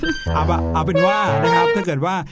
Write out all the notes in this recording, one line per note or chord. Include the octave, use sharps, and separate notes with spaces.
G6
E2
C#5
A2
A#4